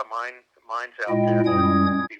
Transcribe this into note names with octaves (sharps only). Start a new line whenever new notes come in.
A#2 G#3 E4 D#5 G5
F#2 G3 C#4 D#6 G#6